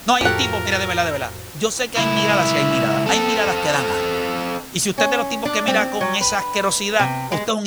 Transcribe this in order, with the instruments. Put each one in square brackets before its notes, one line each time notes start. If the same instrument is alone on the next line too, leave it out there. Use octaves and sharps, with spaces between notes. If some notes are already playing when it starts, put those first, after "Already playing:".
[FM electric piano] F2 A2 [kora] F3 F#4 A4 [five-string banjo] G4 F#5 [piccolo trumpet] A#4
[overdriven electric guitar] C#2 E4
C4 A4
[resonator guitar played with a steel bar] C#4
D4
C4
F#3
B4
C3
G#3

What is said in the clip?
No, hay un tipo, mira, de verdad, de verdad. Yo sé que hay miradas y hay miradas. Hay miradas que dan asco. Y si usted es de los tipos que mira con esa asquerosidad, usted es un